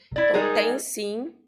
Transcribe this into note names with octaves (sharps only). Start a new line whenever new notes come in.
E4 D5
G3 G#3 D#4 G#4 A#4